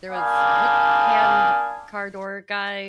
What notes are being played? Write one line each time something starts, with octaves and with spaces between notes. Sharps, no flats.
G3 A#3 D4 F5 G#5 D#6